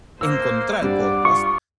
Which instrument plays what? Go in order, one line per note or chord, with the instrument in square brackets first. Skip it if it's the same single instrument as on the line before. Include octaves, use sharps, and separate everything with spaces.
[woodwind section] A#3 [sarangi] C5 [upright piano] E6
[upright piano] G2 G3 [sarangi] D5 [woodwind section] F#5 D6
[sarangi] F4 [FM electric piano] C#6